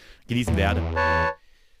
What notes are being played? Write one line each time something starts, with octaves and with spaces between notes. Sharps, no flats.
E2
B4 C#5 A5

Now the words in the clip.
Genießen werde.